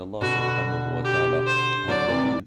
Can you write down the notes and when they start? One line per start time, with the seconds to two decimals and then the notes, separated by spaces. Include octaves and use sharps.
0.21 B2 D3 F#4
1.04 G4
1.47 C5
1.88 D3 F#3 D5
2.08 C3 E3